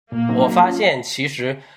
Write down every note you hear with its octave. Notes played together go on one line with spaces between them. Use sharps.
A#2 A#3
F#3 C4 D#4
F#3
C#4 F4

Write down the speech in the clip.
我发现其实。